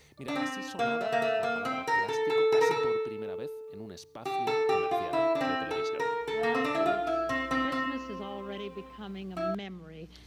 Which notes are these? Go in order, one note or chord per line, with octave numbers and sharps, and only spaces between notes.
D4
C4
A#3
A3
A#3
A3
A#3
C4
A#4
A4
A4
A4
A#4
A4
G4
A4
G4
F4
E4
D4
C4
A4
A#4
A4
A#3
C4
D4
E4
F4
E4
C4
C4
C4
E4